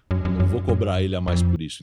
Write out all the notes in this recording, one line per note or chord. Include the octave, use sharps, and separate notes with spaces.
F#2
F#2
F#2
F#2
F2